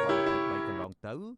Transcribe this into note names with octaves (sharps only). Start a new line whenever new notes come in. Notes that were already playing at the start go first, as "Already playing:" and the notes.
Already playing: C#3 A#4 C#5
E4 G4
E4